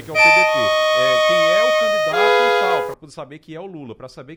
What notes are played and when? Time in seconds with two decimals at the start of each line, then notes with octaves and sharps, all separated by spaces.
0.15 D#5 A5 D7
0.51 C#6
2.13 G#4 B4 F5